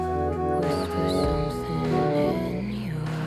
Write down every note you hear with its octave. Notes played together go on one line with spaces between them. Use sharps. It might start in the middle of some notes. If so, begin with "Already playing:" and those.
Already playing: F#4
D3
G#4
D3 F#4
F#2 G#4
F#2 G#4
D3 G#4
E2
E2
D3 F#4
D4
E2
F#4
E4
D3